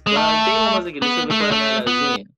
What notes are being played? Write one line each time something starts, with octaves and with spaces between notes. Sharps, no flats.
G#3
A3
B3
A3
G#3
A3
B3